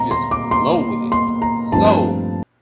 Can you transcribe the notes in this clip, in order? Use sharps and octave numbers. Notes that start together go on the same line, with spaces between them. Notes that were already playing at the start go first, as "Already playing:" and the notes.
Already playing: A#2 C4 A#5
C6
D6
C6
C6
A#5
G2 F3 A3 C4 A5